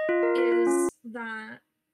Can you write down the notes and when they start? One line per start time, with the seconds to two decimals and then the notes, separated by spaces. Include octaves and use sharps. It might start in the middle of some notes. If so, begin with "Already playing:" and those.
Already playing: D#5
0.09 F4
0.23 A#4
0.38 F4
0.52 F4
0.67 C#4